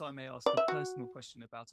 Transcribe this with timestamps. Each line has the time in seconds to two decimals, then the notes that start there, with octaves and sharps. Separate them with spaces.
0.46 D5
0.57 E5
0.68 F#4